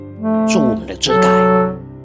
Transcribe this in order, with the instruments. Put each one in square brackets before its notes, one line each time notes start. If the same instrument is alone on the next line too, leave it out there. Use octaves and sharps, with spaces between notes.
[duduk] A3
[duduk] F#3 [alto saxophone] A4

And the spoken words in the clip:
做我们的遮盖。